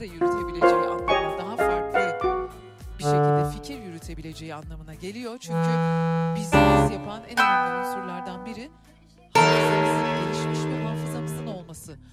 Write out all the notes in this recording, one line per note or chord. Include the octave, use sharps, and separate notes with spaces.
F4
F4 A#4 C5 C#5 F5 C6
G4 C#5 D#5 G#5 C#6
G#4 D#5 F5
B4 F5 F#5
F#4 D6
D3
E3
C#2 G3 D4
B3 G5 E6
D#2 A4 A#4